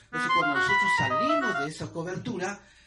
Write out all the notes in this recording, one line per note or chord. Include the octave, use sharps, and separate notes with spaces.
B3
C6
F5
F#4
B5
B5
A#5
D#5
E5
F#4
F5